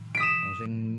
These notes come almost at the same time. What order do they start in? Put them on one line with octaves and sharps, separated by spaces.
D7 B6 D#6 E7